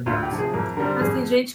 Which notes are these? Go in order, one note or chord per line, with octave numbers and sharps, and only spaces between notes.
D2 F4
G4
C3 F3
G#4
F2 A#4
D3 G3 C4 A#4
F2 G#4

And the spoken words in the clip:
delas. Mas tem gente